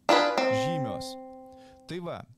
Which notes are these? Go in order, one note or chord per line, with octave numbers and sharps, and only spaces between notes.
D4 F4 G#4 B4
C4